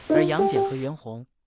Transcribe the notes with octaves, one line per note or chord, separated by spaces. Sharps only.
D#4
F4
G4
G4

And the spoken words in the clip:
而杨戬和袁弘，